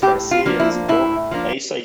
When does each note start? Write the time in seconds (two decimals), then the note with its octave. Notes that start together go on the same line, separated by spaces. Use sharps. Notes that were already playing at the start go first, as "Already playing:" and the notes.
0.02 A2 G4
0.31 F4
0.46 F3 A#3 D4
0.60 E4
0.88 A2 E4
1.31 F3 A#3 D4